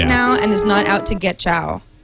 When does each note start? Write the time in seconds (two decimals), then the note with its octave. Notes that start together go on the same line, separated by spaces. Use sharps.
0.03 G4
0.15 G4
0.26 G#4
0.38 A4
0.50 G#4
0.62 D4
0.74 D#4
0.86 E4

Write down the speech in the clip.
Yeah. now and is not out to get Ciao.